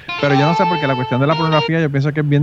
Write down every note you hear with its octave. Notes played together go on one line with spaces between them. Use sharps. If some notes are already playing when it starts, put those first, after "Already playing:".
F4
A4
G4
A4
A#4
A#4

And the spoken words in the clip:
Pero yo no sé, porque la cuestión de la pornografía, yo pienso que es bien